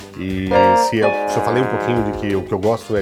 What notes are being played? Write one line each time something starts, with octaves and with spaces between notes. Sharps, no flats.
A#3 C5 D5 A#5
G#2 F#4 D5 G#5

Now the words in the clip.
E se eu, se eu falei um pouquinho de que o que eu gosto é